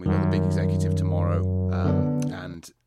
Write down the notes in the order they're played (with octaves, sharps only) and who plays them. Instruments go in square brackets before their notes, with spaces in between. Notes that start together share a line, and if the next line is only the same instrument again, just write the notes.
[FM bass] F#2 [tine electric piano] D#3 G3
[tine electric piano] D3 B3 D4